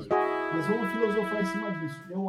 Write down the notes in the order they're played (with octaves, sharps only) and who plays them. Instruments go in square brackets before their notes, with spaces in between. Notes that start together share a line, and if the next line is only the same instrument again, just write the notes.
[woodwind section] E4 [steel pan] F#4 G#4 D#5